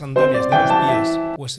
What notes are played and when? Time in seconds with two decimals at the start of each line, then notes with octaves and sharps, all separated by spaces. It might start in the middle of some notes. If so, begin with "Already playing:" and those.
0.16 C4 C5
0.34 D5
0.52 E3 G5
0.70 A5
0.88 E4